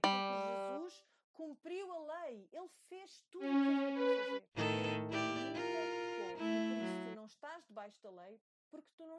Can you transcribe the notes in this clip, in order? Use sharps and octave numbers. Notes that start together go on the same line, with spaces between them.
G3
C#4
B4
A2 D#3 A4
E4 G4 D5
F4 A#4
A3 E4
F#3